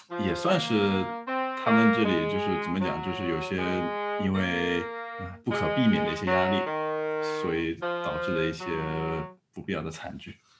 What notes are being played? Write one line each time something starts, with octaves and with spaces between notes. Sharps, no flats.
F3
A#3
C4
A#3
G#3
F#3
G#3
A#3
G#3
F#3
D#3
F3
F#3